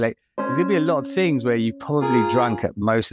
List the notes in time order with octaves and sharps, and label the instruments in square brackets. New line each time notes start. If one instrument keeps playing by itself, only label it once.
[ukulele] C#4 C5
[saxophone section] A#3 F4 G#4